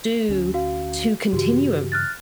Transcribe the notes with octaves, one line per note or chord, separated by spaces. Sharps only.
D2 C#4
F#4 F5
G2 C#3 E3 F#4 G4
F6 F#6 A6